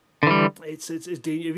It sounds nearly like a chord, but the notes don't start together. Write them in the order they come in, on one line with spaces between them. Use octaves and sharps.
D3 E3 G3